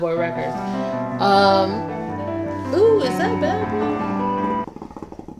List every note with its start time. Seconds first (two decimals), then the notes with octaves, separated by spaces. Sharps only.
0.16 B2 E5
0.35 B2 F#5
0.54 G3 F#5
0.73 C4 E5
0.93 B2
1.12 B2
1.31 G2 F#5
1.50 E4 G5
1.69 E3 A5
1.89 A3 F#5
2.08 G2
2.18 D5
2.27 E4
2.46 G2
2.65 C4
2.84 D3
3.04 F#3 F#5
3.23 G2
3.41 C4
3.61 A2 F#5
3.80 D4 F#5
3.99 G3 A5
4.19 B3 B5
4.37 A2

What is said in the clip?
Boy Records. Um, ooh, is that Bad Boy?